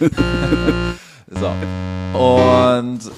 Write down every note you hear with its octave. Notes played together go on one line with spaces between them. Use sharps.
A#1 F3 F6
F#2
F#2 D#4 G4